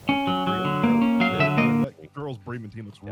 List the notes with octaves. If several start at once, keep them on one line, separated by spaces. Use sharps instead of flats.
C#4
F#3
F#3
D3
A#3
C#4
F#3 F5
D3 E5
A#3 D#5